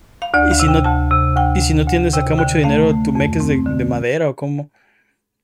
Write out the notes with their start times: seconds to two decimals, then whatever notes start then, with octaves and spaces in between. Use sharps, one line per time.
0.22 F5
0.34 D2 D5
0.51 F5
0.60 C3
0.68 G5
0.84 D2 A5
1.11 C3
1.36 D2 G5
1.62 D2
1.88 D2
2.13 C3 G5
2.38 D3 G5
2.64 A3 F5
2.89 A3
3.15 F2
3.40 C4
3.66 D3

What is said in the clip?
y si no, y si no tienes acá mucho dinero, tu mech es de, de madera o cómo.